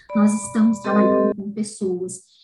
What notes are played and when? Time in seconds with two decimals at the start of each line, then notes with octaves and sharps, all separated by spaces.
0.09 D5 B5
0.84 C4 G4 A4 B4 D#5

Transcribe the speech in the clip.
Nós estamos trabalhando com pessoas.